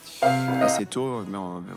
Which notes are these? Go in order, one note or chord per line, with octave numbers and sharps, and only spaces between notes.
C3 F5
C2
D#5